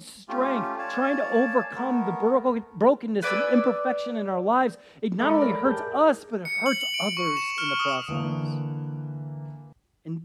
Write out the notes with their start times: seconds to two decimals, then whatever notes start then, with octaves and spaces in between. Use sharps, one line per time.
0.29 A3 C#4 F4 G4
0.79 C#5 D5 F5 G#5 A5
1.76 A3 B3 A#4
3.22 B4 D5 G#5 E6
5.19 G#3 A4 E5 B5 D6
5.38 A#4 C#5 D5
5.65 G4 G#4 A#4 A5 G6
6.45 C#7
6.66 F#7
6.81 F#7
6.94 D7
7.17 C#6
7.37 E7
7.58 F6
7.80 D#6
8.08 D3 E3 A#3